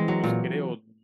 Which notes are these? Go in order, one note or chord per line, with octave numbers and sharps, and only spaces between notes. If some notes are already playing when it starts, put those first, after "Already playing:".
Already playing: E3 G#3 C4
F#3
A#2